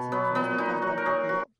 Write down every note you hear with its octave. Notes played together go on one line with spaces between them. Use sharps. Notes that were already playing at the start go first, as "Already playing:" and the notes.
Already playing: B2
F#3 B3
A#2 B3
A#2 D#4
F#3 F#4
A#4
F#3 G#4
F#4